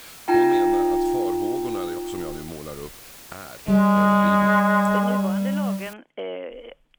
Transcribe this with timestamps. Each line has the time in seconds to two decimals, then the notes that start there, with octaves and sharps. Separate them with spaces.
0.28 D#4 F4 G5 A5 A#5
3.68 G3 G#3